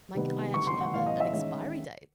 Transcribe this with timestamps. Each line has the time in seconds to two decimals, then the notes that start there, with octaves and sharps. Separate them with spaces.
0.15 C3 D#3 G3 B3
0.54 D3 G3 B3 C#6
0.67 C6
0.80 F#5
0.94 A2 E3 G3 B3 F5
1.06 D#5
1.20 E5
1.33 D#3 G#3 C#4